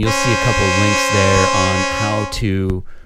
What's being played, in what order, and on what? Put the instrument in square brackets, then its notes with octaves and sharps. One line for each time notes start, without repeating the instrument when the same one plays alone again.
[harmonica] C#4 C5